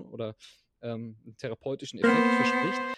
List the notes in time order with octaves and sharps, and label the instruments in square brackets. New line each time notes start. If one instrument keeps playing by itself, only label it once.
[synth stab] A#3 [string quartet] B3 [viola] C5